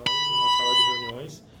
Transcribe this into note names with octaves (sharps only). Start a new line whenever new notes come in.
B5